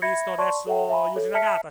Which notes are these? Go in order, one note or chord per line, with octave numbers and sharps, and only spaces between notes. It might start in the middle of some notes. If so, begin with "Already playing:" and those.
E5 B5 G#6 A#6 C#7
D5 A5 C6 C#6
A4 C#5 E5 F#5 G5
E5 F5 G#5 A#5 B5
A4 C#5
E5 A5 A#5 F6 B6 C#7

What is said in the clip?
visto adesso Yuji Nagata.